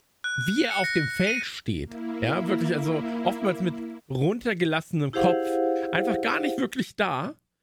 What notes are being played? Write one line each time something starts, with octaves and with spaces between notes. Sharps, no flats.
F#6
C#7
A#6
D#7
A#3 E4
E4 G4 G#4 C5 F5 F#5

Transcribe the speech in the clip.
wie er auf dem Feld steht. Ja, wirklich, also oftmals mit runtergelassenem Kopf, einfach gar nicht wirklich da,